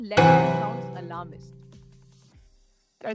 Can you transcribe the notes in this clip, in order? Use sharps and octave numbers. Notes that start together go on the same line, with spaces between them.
C3 E3 F#3 F#4 E5 F#5